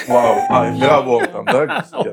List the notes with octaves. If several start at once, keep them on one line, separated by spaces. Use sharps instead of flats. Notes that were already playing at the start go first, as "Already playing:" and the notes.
F5
F#5
G5
A2 E3 A3 C4 G#5
G#5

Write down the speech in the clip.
Вау, а, в мировом там, да?